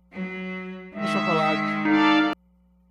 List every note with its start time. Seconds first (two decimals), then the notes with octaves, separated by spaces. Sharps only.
0.12 F#3
0.95 D#3 G#3 E5
1.85 D#4 A4 D5 F5